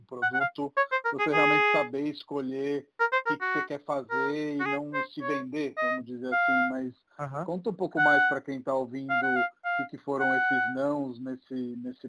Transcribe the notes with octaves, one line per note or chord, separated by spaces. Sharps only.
F#5
F#5
F5
C#5
C5
A#4
G#4
G#4
A#4
C5
A#4
F#4
A#4
F#4
G#4
C5
C#5
D#5
F5
F#5
F5
F#5
F5
F5
F#5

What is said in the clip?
produto, você realmente saber escolher o que, que você quer fazer e não se vender, vamos dizer assim. Mas uhum. conta um pouco mais para quem está ouvindo o que, que foram esses nãos nesse, nesse